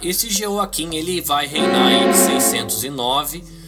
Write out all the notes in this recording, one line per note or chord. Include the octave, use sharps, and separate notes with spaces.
G3 A3 C4 C#4 F4 F#4